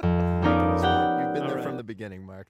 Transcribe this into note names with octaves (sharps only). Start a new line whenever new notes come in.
F2
B3 C#4 D#4 A#4 D5 F5
G4 F#5 G5